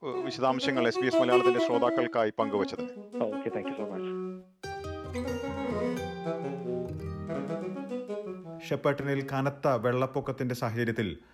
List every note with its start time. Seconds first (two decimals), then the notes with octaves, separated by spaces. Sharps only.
0.13 F#4
0.22 E4
0.49 B3
0.63 C#4
0.75 E4
0.95 F#4
1.12 E4
1.31 F#4
1.44 F#4
1.58 E4
1.73 C#4
1.85 E4
2.41 C#4
2.53 B3
2.58 C#4
2.78 B3
2.96 G#3
3.13 B3
3.32 C#4
3.51 F#4
3.64 C#4
3.78 G#3
3.92 F#3
5.15 B3
5.25 C#4
5.28 B3
5.43 C#4
5.56 C#4
5.65 B3
5.72 G#3
5.81 B3
6.25 E3
6.43 C#3
6.61 B2
7.29 E3
7.35 C#3
7.49 E3
7.62 F#3
7.75 C#4
7.90 B3
8.09 G#3
8.26 F#3
8.44 E3
8.99 C#3
9.18 C#3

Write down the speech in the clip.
വിശദാംശങ്ങൾ എസ് ബി എസ് മലയാളത്തിന്റെ ശ്രോതാക്കൾക്കായി പങ്കുവച്ചതിന്. Okay thank you so much ഷെപ്പേട്ടനിൽ കനത്ത വെള്ളപ്പൊക്കത്തിന്റെ സാഹചര്യത്തിൽ